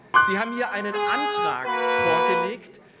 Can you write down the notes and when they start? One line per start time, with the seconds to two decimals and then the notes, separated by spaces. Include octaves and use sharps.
0.14 C6 D6 F#6
0.94 G#4
1.64 A#3 F#4 B4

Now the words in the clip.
Sie haben hier einen Antrag vorgelegt,